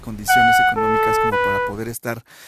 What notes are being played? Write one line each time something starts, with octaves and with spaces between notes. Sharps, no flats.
F#5
A4
B4